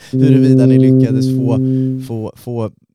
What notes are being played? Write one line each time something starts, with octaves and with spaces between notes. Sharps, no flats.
C3
C3